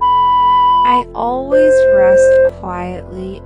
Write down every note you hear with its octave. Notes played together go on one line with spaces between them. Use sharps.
B5
C5